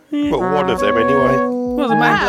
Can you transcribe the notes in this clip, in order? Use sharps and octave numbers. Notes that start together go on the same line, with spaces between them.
F#3
B3 C#5
D#3 G#5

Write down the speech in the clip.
Well, one of them anyway. Well, the main Wow.